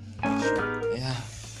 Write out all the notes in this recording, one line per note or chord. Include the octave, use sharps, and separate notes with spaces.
A3 C#4 G#5
D4 D#4 A#4 C5
B3 D#4 G4 G#4 F6
A#4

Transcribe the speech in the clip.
sure yeah